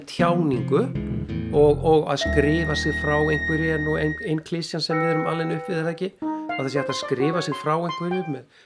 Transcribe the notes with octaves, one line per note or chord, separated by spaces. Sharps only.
D#3 F#3 B3
C3 F3
C#2 D3 E3 G#3
E2 A2
F1
D#1 E5 A#6
B4 G5 E6 F#6 A#6 C#7
D#4
F5
C5
C6
D5
F#4
C#5
C6
C6
G5